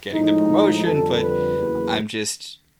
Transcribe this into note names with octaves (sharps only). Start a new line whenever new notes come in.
A2 F3 G#3 D#4
F2 D3 G3 A4
B4
E2 C#3 F#3 A#3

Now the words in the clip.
getting the promotion, but I'm just